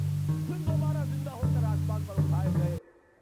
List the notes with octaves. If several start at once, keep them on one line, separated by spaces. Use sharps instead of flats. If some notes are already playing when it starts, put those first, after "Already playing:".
Already playing: G2 D3
D#3
G2 D3
F#2 D3
F#2 D3 D#3
F3
D3 E3